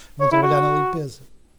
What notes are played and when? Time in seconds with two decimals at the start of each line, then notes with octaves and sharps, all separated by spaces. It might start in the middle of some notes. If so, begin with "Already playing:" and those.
0.21 C#5
0.32 E4
0.43 F#4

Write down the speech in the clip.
Vão trabalhar na limpeza.